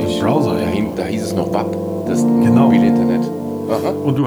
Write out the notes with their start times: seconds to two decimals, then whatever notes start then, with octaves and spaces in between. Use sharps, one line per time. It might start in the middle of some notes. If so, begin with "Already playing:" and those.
Already playing: A#2 F3 A3 D4
0.81 G2 F3 A3 E4
2.03 D3 F3 A#3
3.25 G2 D3 A3 E4 A4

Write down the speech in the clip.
einen Browser da, hin, eingebaut. da hieß es noch WAP, das Genau. mobile Internet. Aha. Und du